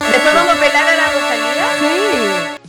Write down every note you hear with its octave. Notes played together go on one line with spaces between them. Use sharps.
D4 C#5 E5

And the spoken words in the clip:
Después vamos a pelar a la Rosalía. Sí.